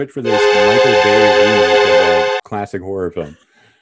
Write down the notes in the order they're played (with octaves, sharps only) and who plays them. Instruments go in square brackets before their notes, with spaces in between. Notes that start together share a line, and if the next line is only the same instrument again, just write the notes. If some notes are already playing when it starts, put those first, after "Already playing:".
[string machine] G#4 C5 F#5 A5